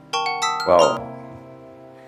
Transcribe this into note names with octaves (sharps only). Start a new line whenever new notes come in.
A#4 G5 A5 C#6
F#5
A5 D#6 E6 B6
F6
A#5 C6 D#6 F6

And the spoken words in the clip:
Well,